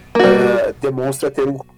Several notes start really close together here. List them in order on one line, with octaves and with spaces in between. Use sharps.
A#3 F#4 G3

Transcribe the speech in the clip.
é, demonstra ter um